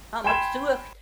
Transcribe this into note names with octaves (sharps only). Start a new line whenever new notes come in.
G5 G#5 B5 C6 G#6 E7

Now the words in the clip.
haben wir gesucht.